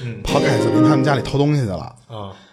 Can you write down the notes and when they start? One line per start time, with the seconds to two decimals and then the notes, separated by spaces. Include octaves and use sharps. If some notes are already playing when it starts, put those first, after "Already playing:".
Already playing: D#2
0.28 D#3 G#3 C4 G4
0.43 C#5
0.58 F4
0.72 D#4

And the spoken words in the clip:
跑凯瑟琳他们家里偷东西去了，啊